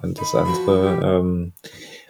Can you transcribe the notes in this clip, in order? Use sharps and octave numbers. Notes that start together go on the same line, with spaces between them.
D#4 B5
F3 F#4 B4
G4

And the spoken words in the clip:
Und das andere ähm,